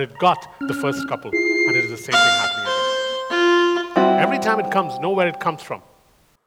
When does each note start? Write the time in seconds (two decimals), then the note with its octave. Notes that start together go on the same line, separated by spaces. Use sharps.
0.15 A#5
0.61 C#4 F6
1.33 E4 F4 G#4 C7
2.12 F5
2.65 C5
3.30 F4
3.96 G3 C4 E4 F#4